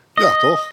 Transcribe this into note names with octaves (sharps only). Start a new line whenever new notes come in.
D#5